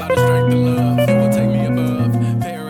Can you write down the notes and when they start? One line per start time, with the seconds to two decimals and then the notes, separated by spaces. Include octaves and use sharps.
0.10 C5
0.17 B2 B4
0.47 B3
0.77 B2
0.98 D5
1.08 G#3 C#5
1.38 B2
1.69 B3
1.99 A#2